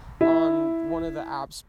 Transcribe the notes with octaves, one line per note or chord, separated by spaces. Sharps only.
E4